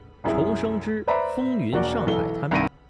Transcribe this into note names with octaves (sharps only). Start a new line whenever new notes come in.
C2 F#2 E4 G#4
B4 C5 D5 E5 A#5 B5
E1 A#3 F#4 D5
B1 E3 A4 G7
C2 G2 D#3 A#6 D7 D#7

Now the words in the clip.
《重生之风云上海滩》，